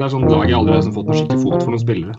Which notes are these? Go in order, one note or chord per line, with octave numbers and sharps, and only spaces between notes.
F2 D#3
F2
F#2 D#3
G#2
A#2 D#3
C3
C3 F3
A#2